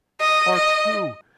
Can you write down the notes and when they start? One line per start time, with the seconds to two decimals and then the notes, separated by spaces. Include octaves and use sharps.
0.20 D#5
0.55 D#5